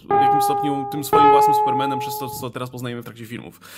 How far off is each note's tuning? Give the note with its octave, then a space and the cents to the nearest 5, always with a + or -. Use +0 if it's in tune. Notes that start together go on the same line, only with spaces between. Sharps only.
G#4 -45
G#4 +35